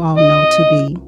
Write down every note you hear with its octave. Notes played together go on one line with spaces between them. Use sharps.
D#5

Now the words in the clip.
all know to be